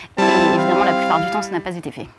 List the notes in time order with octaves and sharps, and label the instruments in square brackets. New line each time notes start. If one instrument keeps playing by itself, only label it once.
[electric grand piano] G3 E4 [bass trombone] C4 [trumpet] A5
[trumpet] F5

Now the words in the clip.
Et évidemment, la plupart du temps, ça n'a pas été fait.